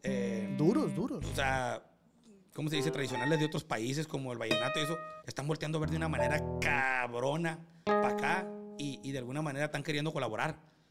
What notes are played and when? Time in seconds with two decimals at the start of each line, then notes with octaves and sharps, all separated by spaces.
0.07 G3
1.21 G#1
2.73 C3
3.12 A5 A#6
4.51 D#5
5.84 E2
6.18 B2 D5 E5 A5
7.87 G#3 G#4 D#5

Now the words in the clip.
eh, Duros, duros. o sea, ¿cómo se dice? Tradicionales de otros países como el vallenato y eso, están volteando a ver de una manera cabrona para acá y, y de alguna manera están queriendo colaborar.